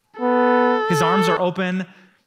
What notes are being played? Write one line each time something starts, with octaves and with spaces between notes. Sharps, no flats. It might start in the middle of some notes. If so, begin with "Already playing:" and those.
B3 A4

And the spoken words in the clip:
His arms are open